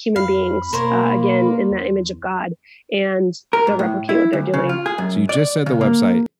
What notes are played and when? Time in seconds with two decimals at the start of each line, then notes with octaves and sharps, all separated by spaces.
0.16 F2 F5 B5
0.73 B2 A#3 A#4 C5 C#5
1.71 E2
3.53 A#4
3.67 G#2
3.79 A2
4.09 E4
4.33 D2
4.54 C#3
4.69 F4
4.86 G#4
4.98 F#2
5.29 D5
5.66 C#3
5.81 A#3